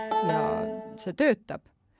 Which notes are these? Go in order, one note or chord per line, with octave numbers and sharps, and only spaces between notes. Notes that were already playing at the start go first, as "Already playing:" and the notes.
Already playing: A3
A4
A3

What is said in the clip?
ja see töötab.